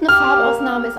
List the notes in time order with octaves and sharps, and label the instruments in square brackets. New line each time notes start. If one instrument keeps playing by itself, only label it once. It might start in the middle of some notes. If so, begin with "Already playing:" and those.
[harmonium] G4 [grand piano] F6
[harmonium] A#3